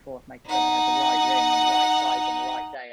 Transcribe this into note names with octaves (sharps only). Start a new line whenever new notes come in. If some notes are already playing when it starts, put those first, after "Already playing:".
D#4 F#5